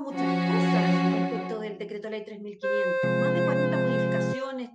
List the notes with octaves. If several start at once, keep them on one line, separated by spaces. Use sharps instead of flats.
F3 C#4 F#4
C5
C3 F3 G#3